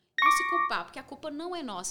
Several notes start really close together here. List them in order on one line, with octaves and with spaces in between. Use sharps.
A#6 C#6 D6